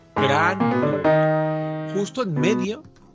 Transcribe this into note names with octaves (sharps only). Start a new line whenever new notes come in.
G#2 G#3
A#2 A#3
B2 B3
D3 D4
D3 D4
D#3 D#4
B2 B3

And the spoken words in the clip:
Cranbrook. Justo en medio